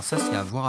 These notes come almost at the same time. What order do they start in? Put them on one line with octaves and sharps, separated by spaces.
B4 D4 B3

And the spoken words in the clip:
ça, c'est à voir